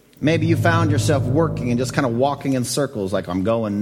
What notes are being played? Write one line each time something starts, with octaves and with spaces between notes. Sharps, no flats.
G#1 A#2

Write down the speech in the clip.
Maybe you found yourself working and just kind of walking in circles like I'm going